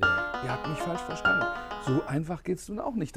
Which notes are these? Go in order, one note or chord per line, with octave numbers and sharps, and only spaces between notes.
D4 F6
F4
B3
G#3
D4
F4
B3
G#3
D4 F6
F4
B3
G#3
D4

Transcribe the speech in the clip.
Ja. Ihr habt mich falsch verstanden. So einfach geht es nun auch nicht.